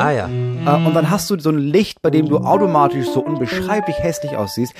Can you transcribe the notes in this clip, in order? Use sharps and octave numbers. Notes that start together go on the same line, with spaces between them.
B2
E3
C#3
B1
D4
F4
D4
E4
F#3
G#5
D5
A5